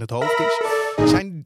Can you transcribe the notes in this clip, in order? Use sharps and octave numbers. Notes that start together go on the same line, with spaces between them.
A#4 E5 B5 A#6
A4 D5
G#1 A#2 D#4 G#4 D#5